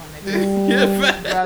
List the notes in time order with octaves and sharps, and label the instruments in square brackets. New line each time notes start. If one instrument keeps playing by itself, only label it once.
[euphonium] G3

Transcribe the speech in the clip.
on niggas. yeah, fat. Bro,